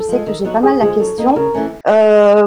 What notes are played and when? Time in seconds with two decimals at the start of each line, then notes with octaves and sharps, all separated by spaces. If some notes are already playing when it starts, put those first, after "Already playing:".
Already playing: A4
0.09 F3 G#3
0.26 D#3
0.45 F#3 B3 D#4 F#4
0.63 G2 G#4
0.81 D3 F3 G#3 G#4
0.99 F#3 A4
1.18 A#3 D#4
1.36 C#3 A#4
1.54 E3 A3 C#4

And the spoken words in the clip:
sais que j'ai pas mal la question. Euh,